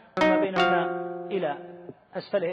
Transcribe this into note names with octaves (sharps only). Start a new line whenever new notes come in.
F#3 D#4
F3 F#4 F5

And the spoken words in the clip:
وما بين الماء إلى أسفله